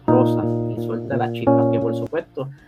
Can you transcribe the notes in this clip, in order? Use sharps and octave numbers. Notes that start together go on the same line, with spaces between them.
A#2 D#4
A#2
A#2
A#2
A#2 C#4
A#2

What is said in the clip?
rosa y suelta las chispas, que por supuesto